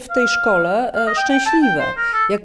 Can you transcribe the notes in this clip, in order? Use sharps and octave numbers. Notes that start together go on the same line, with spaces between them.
F5
F5
D#5
G5
G5
A5
G5
C5
A#4
A4